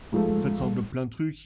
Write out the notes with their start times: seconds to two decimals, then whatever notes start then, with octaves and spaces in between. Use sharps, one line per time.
0.12 G#2 F3 G#3 A3
0.28 G#3
0.45 G#3
0.61 G3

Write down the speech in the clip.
en fait, ça englobe plein de trucs.